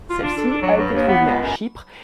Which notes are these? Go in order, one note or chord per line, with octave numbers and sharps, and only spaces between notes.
F4
D4
A4
D4
F#3
G2
D#2
B3
C#2
F#2